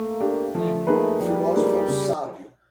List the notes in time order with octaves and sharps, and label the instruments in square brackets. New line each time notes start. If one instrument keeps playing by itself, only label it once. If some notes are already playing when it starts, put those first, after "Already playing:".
Already playing: [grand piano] A3 [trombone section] A#3
[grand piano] D4 G4
[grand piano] F3 [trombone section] A3
[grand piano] A#3 D#4 G#4 B4
[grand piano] F3 [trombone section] G3
[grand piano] A#3 D#4 G#4 B4
C#3